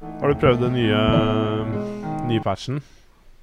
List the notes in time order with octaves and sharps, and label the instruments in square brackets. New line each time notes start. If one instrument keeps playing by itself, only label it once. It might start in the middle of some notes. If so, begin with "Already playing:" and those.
Already playing: [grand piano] E3 A3 D#4 [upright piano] D#5 F#5
[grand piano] A2
A3
B2
[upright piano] D#5
[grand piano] E4 [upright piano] C#5
[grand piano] B2
[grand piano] G#3 [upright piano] D#5
[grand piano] D#3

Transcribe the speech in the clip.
Har du prøvd den nye, nye patchen